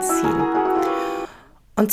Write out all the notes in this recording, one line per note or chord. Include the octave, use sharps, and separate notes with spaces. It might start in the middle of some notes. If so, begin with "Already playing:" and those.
Already playing: C#4 F#4
E4
G#4 A#4
G#4 A#4
F#4 G#4
E4 F#4
F4 G4
B4 C#5